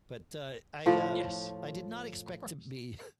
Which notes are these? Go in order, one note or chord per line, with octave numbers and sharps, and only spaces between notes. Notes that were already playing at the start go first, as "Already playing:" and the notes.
A2 F3